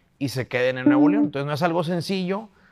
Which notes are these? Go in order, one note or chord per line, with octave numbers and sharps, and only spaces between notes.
D4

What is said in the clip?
y se queden en Nuevo León. Entonces no es algo sencillo,